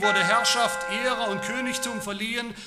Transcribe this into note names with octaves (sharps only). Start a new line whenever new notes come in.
C5 G#5 F6 B6